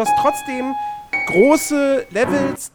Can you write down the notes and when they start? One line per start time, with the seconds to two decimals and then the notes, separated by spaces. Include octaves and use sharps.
0.06 G#5
1.13 G5 C#7
2.23 C2 G2 F#3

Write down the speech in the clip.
hast trotzdem große Levels,